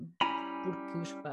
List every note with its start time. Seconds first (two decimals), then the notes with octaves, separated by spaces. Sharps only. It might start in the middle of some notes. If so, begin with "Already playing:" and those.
0.21 G3 C#4 E4 G#5 A#5 B5